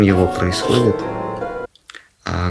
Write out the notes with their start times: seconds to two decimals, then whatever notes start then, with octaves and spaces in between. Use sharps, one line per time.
0.07 E2 D3 F#4 C#5 F5
0.49 G#3 E4
0.61 D#3 E3 A4 C5
1.00 A2 F#3 G#3 B3 C4 F4
1.41 B4 F5